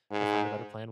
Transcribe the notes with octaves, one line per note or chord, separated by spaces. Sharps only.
G#2